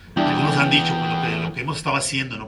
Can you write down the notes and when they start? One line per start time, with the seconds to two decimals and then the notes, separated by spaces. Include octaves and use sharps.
0.17 E2 G3 D4 E4 G5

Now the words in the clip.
algunos han dicho, pues lo que, lo que hemos estado haciendo, ¿no?